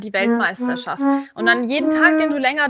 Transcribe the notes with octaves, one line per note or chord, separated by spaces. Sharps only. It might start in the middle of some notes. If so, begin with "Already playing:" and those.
A#3
B3
C#4
F4
F4
D#4